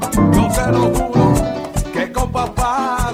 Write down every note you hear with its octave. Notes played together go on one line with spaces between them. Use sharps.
G2 E3 A#3 D4 C6
A#5
F5
E5
A#1 A#2 F3 C4 D5
D5
F5
E1 D2 C3 G3 D4 G5
E5